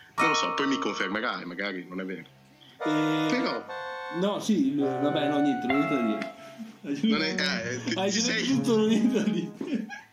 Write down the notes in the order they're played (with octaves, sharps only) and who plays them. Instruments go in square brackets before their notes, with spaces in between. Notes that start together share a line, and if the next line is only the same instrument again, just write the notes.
[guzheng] A#4 D#5 F#5 [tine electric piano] C#6 D6 E6
[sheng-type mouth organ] A#4 B4 D5 D#5 F5 F#5
C5 F#5 A5 C#6
[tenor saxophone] C3 [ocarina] D5 [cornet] F#5
[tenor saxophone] C#4 [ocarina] E5 [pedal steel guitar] F5 E6
[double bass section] F#3
A#2
F3
C#3
G#3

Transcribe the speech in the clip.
non lo so, poi mi confermerai, magari non è vero. E... Però... No, sì, vabbè, no, niente, non ho niente da dire. Non è, eh, Hai detto sei... tutto, non ho niente da dire.